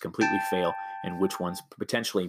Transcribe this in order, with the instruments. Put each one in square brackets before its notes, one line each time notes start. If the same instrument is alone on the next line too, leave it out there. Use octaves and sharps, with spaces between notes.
[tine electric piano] G5 A5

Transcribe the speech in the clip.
completely fail and which ones potentially